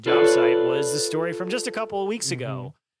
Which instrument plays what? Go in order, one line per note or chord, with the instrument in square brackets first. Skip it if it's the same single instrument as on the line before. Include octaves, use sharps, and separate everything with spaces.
[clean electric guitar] F4 A4 B4 C#5 D5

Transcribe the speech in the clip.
job site. Was the story from just a couple of weeks ago